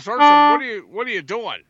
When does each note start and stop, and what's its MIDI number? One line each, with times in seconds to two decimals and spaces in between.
0.20 0.54 62